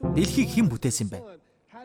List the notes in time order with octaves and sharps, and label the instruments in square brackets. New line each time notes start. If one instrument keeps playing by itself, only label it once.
[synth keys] D2 C3 F3